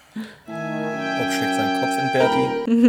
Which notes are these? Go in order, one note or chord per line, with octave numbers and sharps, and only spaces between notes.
A2 D#3 E5 G#5
F#2 G5
D#1 A#4 B5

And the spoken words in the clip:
Bob steckt seinen Kopf in Berti,